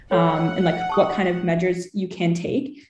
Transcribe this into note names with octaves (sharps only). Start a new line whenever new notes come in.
F4 A4 C#5 F#5
A5 C#6 D#6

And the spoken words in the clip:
Um, and like what kind of measures you can take.